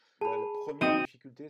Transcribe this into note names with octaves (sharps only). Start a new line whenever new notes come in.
G#4 A5 B5
C4 D#4 F#4 D#5 G5 D#6 D#7